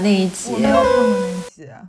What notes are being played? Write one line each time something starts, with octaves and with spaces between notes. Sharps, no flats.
C#4
C5
B4